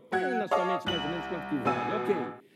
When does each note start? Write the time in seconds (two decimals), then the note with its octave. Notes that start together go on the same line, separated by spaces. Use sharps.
0.12 F#3 F#5 G#6
0.51 C#5 D#5 F5 A5 D6
0.86 C2 F#7
1.65 A1 B2 G#5 E6 D#7